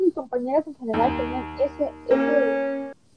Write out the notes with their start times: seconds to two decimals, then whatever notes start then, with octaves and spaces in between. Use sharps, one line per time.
0.93 D#2
2.11 A#3 C#4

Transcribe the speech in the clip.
mis compañeras en general tenían ese, ese,